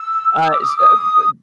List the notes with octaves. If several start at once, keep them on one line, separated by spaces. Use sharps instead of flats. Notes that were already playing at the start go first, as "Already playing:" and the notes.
Already playing: E6
D#6
D6
E6
D#6
D6
D#6